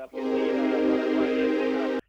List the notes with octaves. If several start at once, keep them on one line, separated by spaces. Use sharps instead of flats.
C4 D#4 G4 G#4 A#4 C5